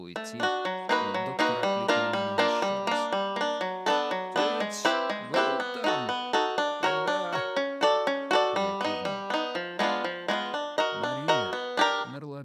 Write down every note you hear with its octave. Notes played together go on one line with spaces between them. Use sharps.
A3
D4 F#4
F#3
A#3 D#4 F#4 B4
F#3
A#3 D#4 F#4 B4
G3
A#3 D4 F4 A#4
G3
A#3 D4 F4 A#4
G3
A#3 D4
G3
A#3 D4
F#3
B3 D4 F#4 A4
F#3
B3 D4 F#4 A4
G#3
C4 E4 G4 B4
G#3
C4 E4 G4 B4
B3
D#4 F#4 A4
B3
D#4 F#4 A4
D4
F#4 A#4 C#5
D4
F#4 A#4 C#5
C#4
F#4 A4 D5
C#4
F#4 A4 D5
G3
B3 D#4
G3
B3 D#4
F3
G#3 B3 D4 F4
F3
G#3 B3 D4 F4
D4
F#4 A#4 D#5
D4
F#4 A#4 D#5
B3
D4 G4 A#4